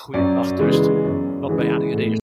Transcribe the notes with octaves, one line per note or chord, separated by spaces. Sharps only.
F#2 D5
C#3 E3 G#3 B3
F#2
C#3 E3 G#3 B3
A2